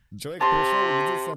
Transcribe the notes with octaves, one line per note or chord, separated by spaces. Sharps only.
C3 A5 C6